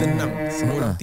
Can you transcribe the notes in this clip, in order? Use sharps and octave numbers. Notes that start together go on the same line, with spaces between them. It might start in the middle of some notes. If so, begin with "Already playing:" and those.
Already playing: D#3
D#3